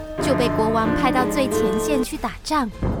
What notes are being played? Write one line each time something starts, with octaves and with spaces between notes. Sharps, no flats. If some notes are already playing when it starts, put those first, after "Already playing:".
Already playing: D#4
F#2 D3 F3
G#2 F3 D4
G#3
G#2 F3 A3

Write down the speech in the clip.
就被国王派到最前线去打仗。